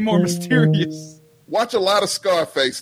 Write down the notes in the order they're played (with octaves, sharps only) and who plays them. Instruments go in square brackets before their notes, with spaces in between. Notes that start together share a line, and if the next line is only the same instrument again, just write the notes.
[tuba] F3
D#3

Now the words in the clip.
more mysterious. Watch a lot of Scarface.